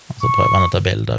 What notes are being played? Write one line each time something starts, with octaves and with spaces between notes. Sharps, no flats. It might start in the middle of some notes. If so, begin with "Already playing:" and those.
C#6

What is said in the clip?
og så prøver han å ta bilder.